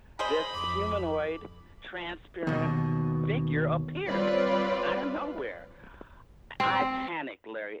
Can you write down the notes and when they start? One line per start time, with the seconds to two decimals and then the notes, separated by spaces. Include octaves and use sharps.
0.19 G#4 C5 D#5 B5
0.54 F2 D6
2.47 D#2 B2
4.06 G3 C4 F4 B4 C#5 D5
6.60 C4